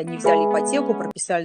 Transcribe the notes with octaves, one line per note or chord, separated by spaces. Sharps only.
B3
A3
G#3 G#4 B4 E5 G#5 B5
B3
C#4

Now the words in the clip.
они взяли ипотеку, прописали